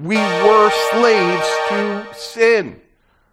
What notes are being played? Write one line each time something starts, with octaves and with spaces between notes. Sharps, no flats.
A#4 D5 D#5 G5 A5 C#6